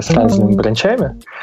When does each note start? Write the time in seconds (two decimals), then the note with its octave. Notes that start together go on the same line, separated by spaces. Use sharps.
0.10 E3
0.17 B3
0.25 A#3
0.32 G3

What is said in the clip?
с разными бранчами,